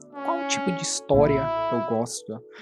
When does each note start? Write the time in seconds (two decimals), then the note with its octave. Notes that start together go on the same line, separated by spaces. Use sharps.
0.15 C#4
1.13 B1 A#2 A#3 E4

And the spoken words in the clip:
qual tipo de história eu gosto?